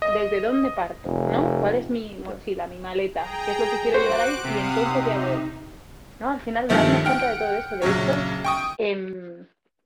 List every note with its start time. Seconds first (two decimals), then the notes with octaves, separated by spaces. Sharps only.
0.02 D#5
1.04 F1
3.11 G#4 G5 A#5
3.94 F#4 C5 D6 F#6 D7
4.45 C3 F5 F#5 D#6
4.83 D#4
6.69 G2 D#3 F3 A3 C#4
7.05 F#5 G5 F6
7.82 A#1 C#3 F#3 C#5
8.45 G5 C#6 D#6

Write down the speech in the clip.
¿Desde dónde parto? ¿No? ¿Cuál es mi mochila, mi maleta? ¿Qué es lo que quiero llevar ahí? Y entonces ya voy. ¿No? Al final, darnos cuenta de todo eso. De hecho, em,